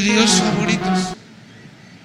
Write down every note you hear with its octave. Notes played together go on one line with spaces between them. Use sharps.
A#3
G#3
F#3
F3
D#3
F3
F#3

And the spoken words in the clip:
Dios favoritos?